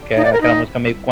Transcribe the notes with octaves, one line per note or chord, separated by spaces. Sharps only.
D#4
D5
A#4
D#4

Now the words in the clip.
Que é aquela música meio com